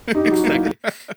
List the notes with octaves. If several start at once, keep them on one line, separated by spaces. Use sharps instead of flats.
D#4 G4
F#3 F#4
A#3 E4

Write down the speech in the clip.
exactly.